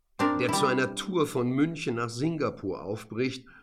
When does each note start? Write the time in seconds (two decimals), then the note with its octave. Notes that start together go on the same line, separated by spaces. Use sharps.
0.19 C4 D4 A#4
0.49 G3 E4